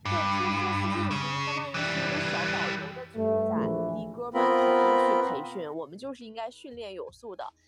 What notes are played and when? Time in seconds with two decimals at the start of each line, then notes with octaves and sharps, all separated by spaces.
0.05 G2
1.11 C#3
1.74 E3 G3
3.15 G2 A3
3.55 A#1 E3 A3
4.34 B3 C4 F4 A#4 B5